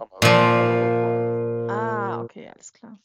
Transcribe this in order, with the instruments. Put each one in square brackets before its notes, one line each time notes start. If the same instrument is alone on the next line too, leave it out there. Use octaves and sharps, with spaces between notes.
[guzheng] A#2 F3